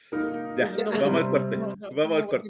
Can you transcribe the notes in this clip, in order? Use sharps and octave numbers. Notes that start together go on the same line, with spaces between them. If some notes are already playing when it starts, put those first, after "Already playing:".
A#3 D#4 A#4
C3 G3 C4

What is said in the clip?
Ya, No, no, vamos al corte. No, no, vamos no al corte.